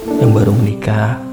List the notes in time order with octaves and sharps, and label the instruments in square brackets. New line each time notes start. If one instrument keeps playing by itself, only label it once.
[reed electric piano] E4
A#3
A4
D4
G#3